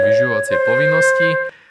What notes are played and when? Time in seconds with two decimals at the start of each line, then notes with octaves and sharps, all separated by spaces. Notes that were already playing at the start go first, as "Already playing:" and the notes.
Already playing: C#5
0.50 C5